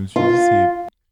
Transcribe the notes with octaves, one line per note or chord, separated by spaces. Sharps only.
F4